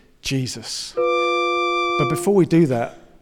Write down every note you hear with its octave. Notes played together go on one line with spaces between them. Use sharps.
F4 B4 D6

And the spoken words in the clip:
Jesus. But before we do that,